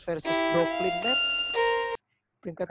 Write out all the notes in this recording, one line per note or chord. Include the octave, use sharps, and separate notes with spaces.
E4 G4
F5
F6
A#4 C5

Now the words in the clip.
versus Brooklyn Nets. Peringkat